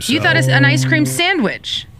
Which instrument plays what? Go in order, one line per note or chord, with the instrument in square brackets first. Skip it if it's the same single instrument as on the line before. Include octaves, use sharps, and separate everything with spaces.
[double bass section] C3